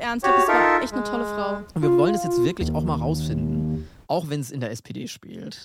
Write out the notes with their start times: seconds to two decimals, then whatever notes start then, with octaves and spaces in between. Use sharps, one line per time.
0.23 F#4 G4 C#5
0.48 D#4 F4 A4 A#4 E5
0.91 G#3
1.83 F4
2.61 D#2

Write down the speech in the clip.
ernst. Ich glaube, es war echt eine tolle Frau. Und wir wollen das jetzt wirklich auch mal rausfinden. Auch wenn es in der SPD spielt.